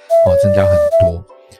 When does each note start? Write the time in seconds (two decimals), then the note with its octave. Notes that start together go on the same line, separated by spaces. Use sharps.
0.10 E5
0.27 C#5
0.44 D5
0.92 E5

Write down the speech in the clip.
哦，增加很多，